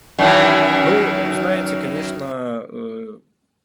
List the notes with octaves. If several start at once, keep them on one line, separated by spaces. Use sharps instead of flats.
F#2 D#3 E3